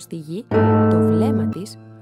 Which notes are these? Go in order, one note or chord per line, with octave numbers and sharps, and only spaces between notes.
G#2 A3